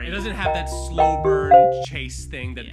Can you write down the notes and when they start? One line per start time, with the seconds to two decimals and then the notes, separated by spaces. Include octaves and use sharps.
0.18 F4
0.45 A#4 D#5 G5 A#5
0.72 F4
0.98 A#4 D#5 G5 A#5
1.25 G4
1.51 C5 F5